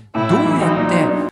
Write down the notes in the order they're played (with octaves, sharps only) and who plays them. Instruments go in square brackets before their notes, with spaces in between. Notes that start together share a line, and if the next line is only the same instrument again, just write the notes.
[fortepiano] A2 [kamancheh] E4
[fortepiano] B1
E3
[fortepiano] B1 [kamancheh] D#4
[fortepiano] A#2
B1
D4